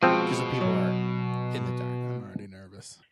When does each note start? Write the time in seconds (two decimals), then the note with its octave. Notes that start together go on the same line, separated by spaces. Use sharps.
0.03 B2 F3 G#3 C4
0.61 F#3